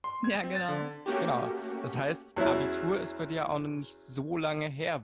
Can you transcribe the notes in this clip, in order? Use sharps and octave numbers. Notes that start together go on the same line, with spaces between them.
C6
G#6
C4
A6
D3
A3 A#3 C#4 F#4 G4
E2 F#3 C#4 E4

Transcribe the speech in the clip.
Ja, genau. Genau. Das heißt, Abitur ist bei dir auch noch nicht so lange her.